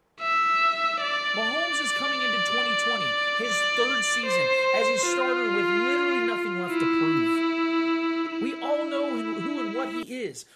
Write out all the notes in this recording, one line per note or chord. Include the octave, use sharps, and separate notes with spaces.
E5
D5
D5
C5
F4
E4
E4